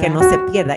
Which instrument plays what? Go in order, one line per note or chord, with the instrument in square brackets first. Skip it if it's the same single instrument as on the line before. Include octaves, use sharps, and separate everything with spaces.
[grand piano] F#4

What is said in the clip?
que no se pierda.